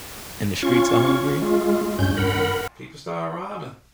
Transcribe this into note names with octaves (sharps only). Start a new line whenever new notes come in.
C#4 F4 C#6
G#3 F4
G2 C#4 G6
A#4 F#5 B5